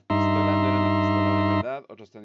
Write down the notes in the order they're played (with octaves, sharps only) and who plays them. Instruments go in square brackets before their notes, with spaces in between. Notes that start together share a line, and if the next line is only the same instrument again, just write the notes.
[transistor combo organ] G2 D#4 E5 A#5 C6